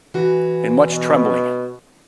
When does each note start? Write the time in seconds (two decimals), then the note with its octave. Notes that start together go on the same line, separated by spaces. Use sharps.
0.14 E3 F#4 B4
0.89 B2